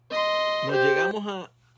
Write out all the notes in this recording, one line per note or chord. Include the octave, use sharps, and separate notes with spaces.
D#5 C6
G4 C5